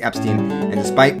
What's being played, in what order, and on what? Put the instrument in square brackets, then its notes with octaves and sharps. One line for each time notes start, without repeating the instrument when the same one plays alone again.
[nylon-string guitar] A2 [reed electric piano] C#4
[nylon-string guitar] A2
[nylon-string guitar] C#3 [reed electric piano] G3
[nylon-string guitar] D3
[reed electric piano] G3 [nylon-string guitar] A3
[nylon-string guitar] C#4
[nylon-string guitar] B3 [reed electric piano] F#4